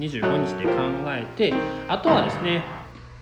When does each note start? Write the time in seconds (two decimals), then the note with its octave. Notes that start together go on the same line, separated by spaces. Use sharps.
0.22 F#2 F#3 A4 C#5 D#5 F#6
0.64 F3 A#3 F4 G4 A#4 C5
1.51 D#3 C4
2.07 G#1 D2 G2 A#3 C6